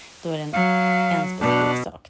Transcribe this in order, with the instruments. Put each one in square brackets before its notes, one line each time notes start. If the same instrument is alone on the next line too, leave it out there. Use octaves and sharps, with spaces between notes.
[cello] F#3 [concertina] F5
[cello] B2 [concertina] D4